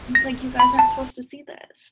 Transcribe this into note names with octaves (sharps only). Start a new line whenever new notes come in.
A#6
B5
A5